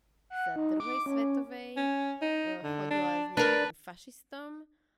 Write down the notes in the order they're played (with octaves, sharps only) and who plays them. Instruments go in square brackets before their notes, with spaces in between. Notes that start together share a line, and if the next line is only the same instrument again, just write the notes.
[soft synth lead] F#5
D#4
D6
C#4
[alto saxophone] C#4
D#4
D3
D4
[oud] D4 A#4 [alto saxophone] B4